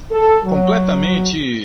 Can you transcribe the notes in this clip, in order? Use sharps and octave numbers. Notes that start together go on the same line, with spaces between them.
A4
F#3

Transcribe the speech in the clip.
completamente